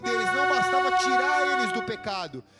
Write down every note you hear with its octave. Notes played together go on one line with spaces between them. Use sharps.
F#4 F#5